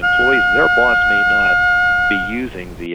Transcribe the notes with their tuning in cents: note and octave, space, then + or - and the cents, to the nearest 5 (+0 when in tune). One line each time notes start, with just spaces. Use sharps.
F5 +45